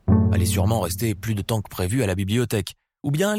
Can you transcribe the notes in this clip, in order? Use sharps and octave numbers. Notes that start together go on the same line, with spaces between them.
F#2 A2 A3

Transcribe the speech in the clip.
Elle est sûrement restée plus de temps que prévu à la bibliothèque, ou bien elle